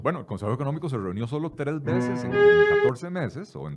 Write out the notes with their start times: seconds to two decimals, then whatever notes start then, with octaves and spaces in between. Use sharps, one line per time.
1.87 B2
2.34 G#4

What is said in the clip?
Bueno, el Consejo Económico se reunió solo tres veces en, en 14 meses o en